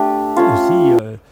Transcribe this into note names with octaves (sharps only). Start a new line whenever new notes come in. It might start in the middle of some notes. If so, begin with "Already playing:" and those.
Already playing: A3 D4 G4
A3 C#4 F4